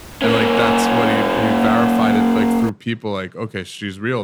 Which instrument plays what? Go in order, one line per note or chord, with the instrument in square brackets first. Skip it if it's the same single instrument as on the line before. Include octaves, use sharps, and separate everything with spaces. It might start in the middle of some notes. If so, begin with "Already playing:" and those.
[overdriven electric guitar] A#3 C#4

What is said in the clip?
and like that's what he he verified it like through people like okay she's real